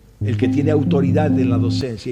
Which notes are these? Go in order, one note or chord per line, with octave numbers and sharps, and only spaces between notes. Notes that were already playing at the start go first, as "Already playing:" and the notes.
G#2
C4
G#2
F3
G#2
C4
G#2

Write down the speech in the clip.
el que tiene autoridad en la docencia.